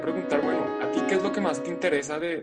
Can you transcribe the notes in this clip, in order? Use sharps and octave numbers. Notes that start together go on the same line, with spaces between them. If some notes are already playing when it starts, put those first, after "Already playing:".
Already playing: D#4
C#4
B3
C#4
C#4 F#4
D#4 G#4
D#4 G#4
D#4 G#4
C#4 F#4
D#4
C#4
B3